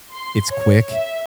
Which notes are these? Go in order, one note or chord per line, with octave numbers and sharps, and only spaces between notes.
C6
C#5
E5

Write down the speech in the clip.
It's quick.